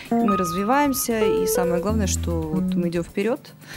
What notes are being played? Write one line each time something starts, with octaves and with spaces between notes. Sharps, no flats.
A#3
D#6
A4
B4
E2
F#3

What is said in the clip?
Мы развиваемся, и самое главное, что вот мы идем вперед,